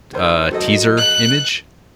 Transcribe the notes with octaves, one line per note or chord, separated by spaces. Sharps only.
D#3 C5
F#3 A4 D#5
F#6